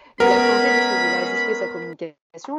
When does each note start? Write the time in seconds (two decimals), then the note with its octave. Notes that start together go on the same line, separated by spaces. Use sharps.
0.20 G#3 B3 C#4 A#4 B5